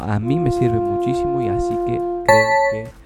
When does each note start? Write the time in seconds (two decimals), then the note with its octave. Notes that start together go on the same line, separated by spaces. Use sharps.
0.25 F4
2.28 C#5 A5 B6